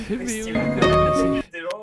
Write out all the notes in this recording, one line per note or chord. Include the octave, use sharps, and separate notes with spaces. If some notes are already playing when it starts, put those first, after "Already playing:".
G1 A#3 C4 D#5 C7
D#1 D#3 F#3 D#5 C#6
G1 C#4